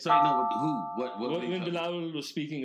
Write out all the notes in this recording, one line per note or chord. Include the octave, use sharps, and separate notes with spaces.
F5 A5 D6 E6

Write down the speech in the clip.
Sorry, no, but who? What? What? When, made when them- Bilal was speaking